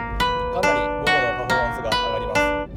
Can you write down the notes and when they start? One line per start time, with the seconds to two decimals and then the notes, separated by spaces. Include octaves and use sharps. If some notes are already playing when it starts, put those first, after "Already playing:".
Already playing: A#3
0.20 B4
0.63 D4
1.07 F#4
1.50 A#3
1.92 B4
2.35 D4